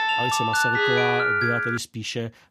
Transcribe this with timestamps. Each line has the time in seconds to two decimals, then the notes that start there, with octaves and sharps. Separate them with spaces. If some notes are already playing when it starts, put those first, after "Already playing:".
Already playing: A4 A6
0.09 F7
0.32 D6
0.53 F#6
0.75 G#4 B6
0.97 D7
1.20 F6
1.42 G#6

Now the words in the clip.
Alice Masaryková byla tedy spíše